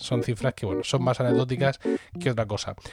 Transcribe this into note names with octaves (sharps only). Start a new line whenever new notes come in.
D4 F#4 A#4
A#3
D4 F#4 A#4
F3
A#3 C#4 F#4 A4
F3
A#3 C#4 F#4 A4
F3